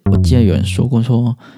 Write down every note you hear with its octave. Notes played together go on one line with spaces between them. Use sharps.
G2
F#2
E2
F#2